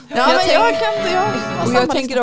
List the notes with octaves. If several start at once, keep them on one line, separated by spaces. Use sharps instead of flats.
B4 D#5 E5
F3 A#4 D5
C#2 C#3 G3 G#3 C#4 A4 D5 E6
C3 F#3 A3